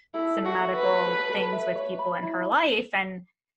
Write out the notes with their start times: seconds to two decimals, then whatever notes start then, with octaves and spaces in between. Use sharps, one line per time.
0.14 E4 A4
0.37 A4
0.45 F#4
0.60 E5
0.76 B4
0.83 C#5
1.07 A4
1.30 A4
1.53 E5
1.75 C#5
1.99 B5
2.23 E4